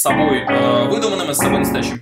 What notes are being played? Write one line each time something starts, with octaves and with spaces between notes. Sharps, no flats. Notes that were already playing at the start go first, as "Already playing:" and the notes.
C2 A2 C4 D4
G#2 C#3 C#4 D#5 F#5
C2 F#2 A#2 C#3 G3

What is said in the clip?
собой э, выдуманным и с собой настоящим.